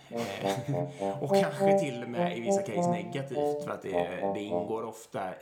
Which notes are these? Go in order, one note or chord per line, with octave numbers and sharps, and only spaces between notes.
A#2
G2
F2
G2
G3
G3
F3
G3
F3
D3
F2
G2
F2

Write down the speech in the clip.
Eh, och kanske till och med i vissa case negativt för att det, det ingår ofta